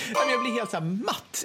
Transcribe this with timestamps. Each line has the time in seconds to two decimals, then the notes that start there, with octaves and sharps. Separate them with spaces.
0.15 D5 C6 D6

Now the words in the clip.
Jag blir helt så här matt.